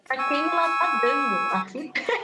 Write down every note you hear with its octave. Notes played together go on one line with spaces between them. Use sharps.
G#5 C#6 E6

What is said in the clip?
Pra quem ela tá dando a fita